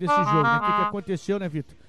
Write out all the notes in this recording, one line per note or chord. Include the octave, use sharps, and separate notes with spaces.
D4
G#3
A#3
G#3